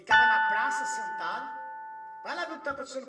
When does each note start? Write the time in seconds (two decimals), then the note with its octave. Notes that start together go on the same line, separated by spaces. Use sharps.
0.11 A5 F#6 A6